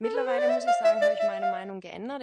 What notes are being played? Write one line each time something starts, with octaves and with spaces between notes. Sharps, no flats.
A4
B4
C5
D5
E5
F5
E5
D5
E5
F5